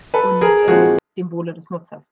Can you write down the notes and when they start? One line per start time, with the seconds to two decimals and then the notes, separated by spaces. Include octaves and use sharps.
0.14 A4 B4
0.41 G#4 A#4
0.68 A#2 F3 G#3 C4 D#4 F#4 G#4